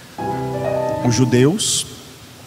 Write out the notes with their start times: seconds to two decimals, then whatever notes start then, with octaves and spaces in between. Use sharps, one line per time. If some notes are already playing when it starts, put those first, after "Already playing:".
0.18 C2 C3 E3 G3 G#5
0.53 D5
0.64 D#5
0.76 A5
0.88 C2 C3 D#3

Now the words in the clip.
Os judeus